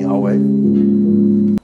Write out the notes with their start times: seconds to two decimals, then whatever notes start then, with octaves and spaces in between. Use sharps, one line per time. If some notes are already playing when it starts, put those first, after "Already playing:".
Already playing: C#3 G#3 C#4 G4
0.20 C#3 G#3 C#4 G4
0.63 G#2 F3 A#3 C#4
1.04 G#2 F3 A#3 C#4